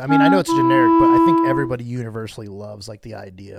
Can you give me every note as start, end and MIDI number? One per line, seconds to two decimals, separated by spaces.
0.09 0.36 61
0.49 1.73 64